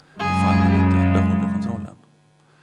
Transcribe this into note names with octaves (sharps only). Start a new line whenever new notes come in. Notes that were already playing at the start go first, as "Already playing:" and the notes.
F#2 C#3 G#3 G#4